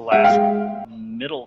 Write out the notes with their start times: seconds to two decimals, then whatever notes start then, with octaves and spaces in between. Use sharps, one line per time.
0.12 G#3 E5 F#5
0.24 F5 G5
0.29 G#3